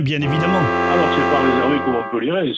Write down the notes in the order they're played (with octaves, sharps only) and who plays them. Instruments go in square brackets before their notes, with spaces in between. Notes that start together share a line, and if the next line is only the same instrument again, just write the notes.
[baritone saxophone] F2 [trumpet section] E4 G4 C#5